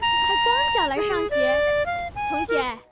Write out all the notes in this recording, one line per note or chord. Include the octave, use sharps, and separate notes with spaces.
A#5
G#4
D5
F5
G#5
A#4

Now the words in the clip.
还光脚来上学？同学，